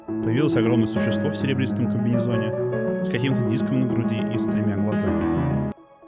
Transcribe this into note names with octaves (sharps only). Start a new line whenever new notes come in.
A2
E3
E3
A2
A2
A2
G#3 C#5
G#2
G#3
G#2
G#2
G#2
G#3
G#3
F#3 D5
B2 C#5
B2
D5
B2
A3 C#5
F#3
F#3
B2
G#3
A2
G#3
G#3
A2
G#3
G#3
A2
G#3
G#3
G#3
G#3
E2 D4
E2
C#3
G#3